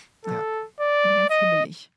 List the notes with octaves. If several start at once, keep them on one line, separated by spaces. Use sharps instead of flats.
A4
D5
D#5